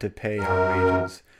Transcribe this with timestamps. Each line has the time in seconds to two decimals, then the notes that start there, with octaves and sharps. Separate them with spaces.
0.38 F#2 A#4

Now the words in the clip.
to pay our wages